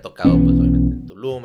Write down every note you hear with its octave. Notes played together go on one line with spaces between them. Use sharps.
B1 E3 B3 C#4